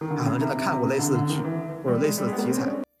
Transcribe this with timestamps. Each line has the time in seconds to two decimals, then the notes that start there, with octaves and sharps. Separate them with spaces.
0.01 D#3
0.10 D3
0.26 C#3
0.41 C3
0.55 C3
0.70 C3
0.85 C#3
0.99 D3
1.15 D3
1.29 D#3
1.44 E3
1.88 G3
2.03 G#3
2.18 G3
2.28 G#3
2.33 B3
2.38 A#3
2.48 C4
2.57 C#4
2.67 D4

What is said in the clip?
他可能真的看过类似的剧或者类似的题材。